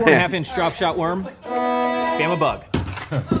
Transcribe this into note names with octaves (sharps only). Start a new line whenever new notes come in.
B3 E4